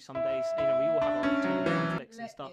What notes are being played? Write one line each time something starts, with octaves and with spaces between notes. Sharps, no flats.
E4
E4
D4
C#4
F#3
E3